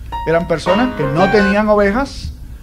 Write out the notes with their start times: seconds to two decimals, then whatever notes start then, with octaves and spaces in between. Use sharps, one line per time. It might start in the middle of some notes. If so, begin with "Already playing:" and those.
0.12 A#5
0.66 G1 G#2 D#5 A#5 B5 C#6
0.99 A#4 C5
1.19 C#3 F#4 G5
1.38 D2 C5 G#5 F#6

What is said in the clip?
Eran personas que no tenían ovejas,